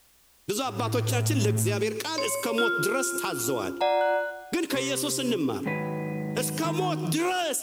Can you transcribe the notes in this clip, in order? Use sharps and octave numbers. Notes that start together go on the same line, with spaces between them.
A2
C#5 C6
F4
D5 F#5 A#5
F#6
C3
G#2 D#3 F#3 B4
D#3